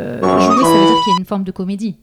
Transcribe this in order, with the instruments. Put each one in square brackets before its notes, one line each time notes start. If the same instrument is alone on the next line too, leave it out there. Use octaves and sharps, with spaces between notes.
[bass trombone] F#2 [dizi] C#6
[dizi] C#6
D#6
C#6
[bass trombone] E3 [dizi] B5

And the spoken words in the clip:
jouer. Ça veut dire qu'il y a une forme de comédie.